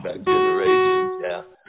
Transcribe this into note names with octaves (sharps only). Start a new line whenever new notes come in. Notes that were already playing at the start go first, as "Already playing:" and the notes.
F#4
F#4